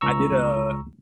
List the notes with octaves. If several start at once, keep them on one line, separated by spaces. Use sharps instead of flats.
C#2 A#5 C#6 E6